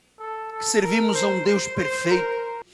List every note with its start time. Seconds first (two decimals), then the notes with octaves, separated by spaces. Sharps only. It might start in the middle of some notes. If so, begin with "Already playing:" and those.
0.19 A4
0.52 A4
0.83 A#4
1.15 C5
1.47 C5
1.78 C5
2.10 A#4